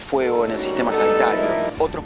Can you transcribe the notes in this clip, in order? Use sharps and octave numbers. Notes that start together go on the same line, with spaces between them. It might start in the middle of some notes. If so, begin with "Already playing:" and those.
G#2 A4
D#2 G3 C#4 D#4 F#4
G3 B3 D#4 A4
F3 G3 D#4 E4 A#4 D#5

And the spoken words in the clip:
fuego en el sistema sanitario, otros